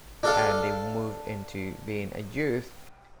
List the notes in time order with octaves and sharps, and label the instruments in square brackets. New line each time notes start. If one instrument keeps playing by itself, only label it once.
[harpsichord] D4 A4 F5